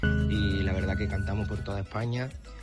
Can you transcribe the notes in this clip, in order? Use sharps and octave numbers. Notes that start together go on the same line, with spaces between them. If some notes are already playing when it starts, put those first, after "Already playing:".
D#2 C3 G#3 F#6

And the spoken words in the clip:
y la verdad que cantamos por toda España.